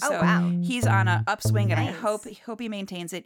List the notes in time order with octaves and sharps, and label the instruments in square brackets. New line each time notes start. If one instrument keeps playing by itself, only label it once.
[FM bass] F3
A2
A2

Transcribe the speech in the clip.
Oh, so wow. he's on an upswing, and I hope hope he maintains it.